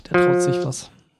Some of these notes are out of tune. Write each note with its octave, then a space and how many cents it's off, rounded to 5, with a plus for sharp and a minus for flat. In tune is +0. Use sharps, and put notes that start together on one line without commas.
F3 +25